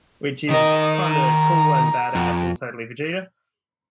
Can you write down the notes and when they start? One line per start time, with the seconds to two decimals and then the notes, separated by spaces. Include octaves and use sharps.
0.50 D#3 A#4 D#5
1.08 A#5
2.15 F2